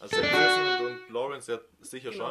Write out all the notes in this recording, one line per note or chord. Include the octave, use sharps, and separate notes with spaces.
A4
D4
F#4